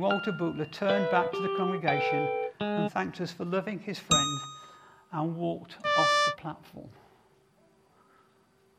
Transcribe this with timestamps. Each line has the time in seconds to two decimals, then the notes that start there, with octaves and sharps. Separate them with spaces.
0.11 F6
0.90 B4 E5
1.33 G4
1.88 A4 B4 G5
2.61 G#3
4.11 D#6
5.85 D5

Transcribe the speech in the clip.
Walter Butler turned back to the congregation and thanked us for loving his friend and walked off the platform.